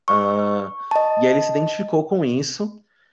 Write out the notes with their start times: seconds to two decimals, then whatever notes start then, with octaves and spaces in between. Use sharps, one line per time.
0.08 C#6
0.91 D#5 A5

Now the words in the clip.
E aí ele se identificou com isso,